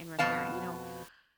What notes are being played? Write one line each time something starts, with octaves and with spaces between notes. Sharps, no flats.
F2 B2 B3 F5 A5